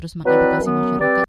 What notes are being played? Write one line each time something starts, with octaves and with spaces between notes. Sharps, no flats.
F#3 C4 E4 B4 D5
F#2 F#3 B3
G3 C4 G4 B4 D5